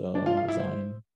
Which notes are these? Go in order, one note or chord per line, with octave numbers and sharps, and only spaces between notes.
D4
F4
F5
E4
C5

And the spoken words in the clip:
äh, sein